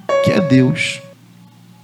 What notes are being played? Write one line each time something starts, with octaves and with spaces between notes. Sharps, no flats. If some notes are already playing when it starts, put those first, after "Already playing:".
C#5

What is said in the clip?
que é Deus,